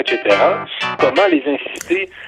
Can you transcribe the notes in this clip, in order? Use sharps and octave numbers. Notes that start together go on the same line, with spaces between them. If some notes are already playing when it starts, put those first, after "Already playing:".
G4 D#5
G2 D3 G3 E4 B4 C5
B2 F#3 D5 A5
D#2 A2 D3 F#4 D#5
A#4 C5 D5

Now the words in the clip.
etc., comment les inciter